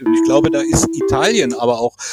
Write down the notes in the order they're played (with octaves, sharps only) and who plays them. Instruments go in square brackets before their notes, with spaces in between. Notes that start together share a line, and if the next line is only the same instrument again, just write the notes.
[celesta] E4
G4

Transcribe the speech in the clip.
Und ich glaube, da ist Italien aber auch.